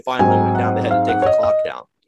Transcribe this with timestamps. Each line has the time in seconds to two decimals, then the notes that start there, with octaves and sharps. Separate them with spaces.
0.19 G#2 F#3 C4 D#4 G#5
0.55 F#5
0.91 F5
1.09 F#5
1.22 C#5
1.26 D#5
1.43 D#5